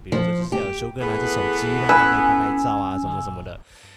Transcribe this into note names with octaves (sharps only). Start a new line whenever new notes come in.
F3
G4
E3 A3 B3 G#4
C#4 B4 G#5 E6